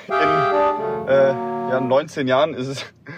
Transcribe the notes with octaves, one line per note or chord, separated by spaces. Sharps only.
G4 G#4 E5 F5 G5
D4 G4 G#4 D5
F#2 C#3 A3
F#3 A#3